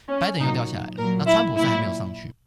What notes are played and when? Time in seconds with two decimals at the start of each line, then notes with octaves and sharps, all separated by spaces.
0.09 C#4
0.39 A#2 F#3 D#4
0.98 A#2 A#4
1.02 F#3
1.27 E4
1.56 A#2 F#3 E4